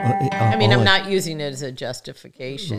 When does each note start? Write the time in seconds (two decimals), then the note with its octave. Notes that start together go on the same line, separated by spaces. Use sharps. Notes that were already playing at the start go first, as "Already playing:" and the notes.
Already playing: G3
0.32 G3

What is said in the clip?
Uh, uh, I mean, I'm not using it as a justification.